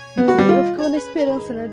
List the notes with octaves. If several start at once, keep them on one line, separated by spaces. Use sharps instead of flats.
B3
F#4
G3
F4